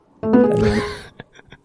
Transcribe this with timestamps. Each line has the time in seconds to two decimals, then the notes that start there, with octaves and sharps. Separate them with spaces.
0.23 A3
0.33 B3
0.43 G#4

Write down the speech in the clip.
I mean,